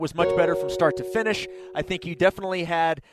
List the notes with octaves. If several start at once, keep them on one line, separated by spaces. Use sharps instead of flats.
F#4 A#4 C#5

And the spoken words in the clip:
was much better from start to finish. I think you definitely had